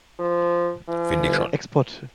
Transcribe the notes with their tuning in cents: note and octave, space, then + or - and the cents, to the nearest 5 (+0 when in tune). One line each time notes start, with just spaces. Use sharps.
F3 -10
F3 -45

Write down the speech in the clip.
Finde ich äh, schon. Export,